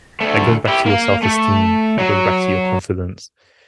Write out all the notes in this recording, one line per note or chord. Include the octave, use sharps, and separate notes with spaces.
D2 A3
E4 G4
A#3 F5
A3
F#3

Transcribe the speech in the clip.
That hmm. goes back to your self esteem. That goes back to your confidence,